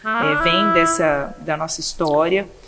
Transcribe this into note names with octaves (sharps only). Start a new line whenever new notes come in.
A3
A#3
C#4
D4
E4